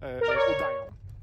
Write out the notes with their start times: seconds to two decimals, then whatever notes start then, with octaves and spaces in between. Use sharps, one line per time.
0.21 A#4
0.28 D5
0.35 C#5